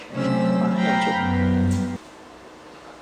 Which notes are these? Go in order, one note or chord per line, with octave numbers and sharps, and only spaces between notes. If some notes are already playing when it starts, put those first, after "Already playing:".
C3 F#3 A3 C#4 C5 E6
F5 G5 A#5 B5
F#2 B3
G2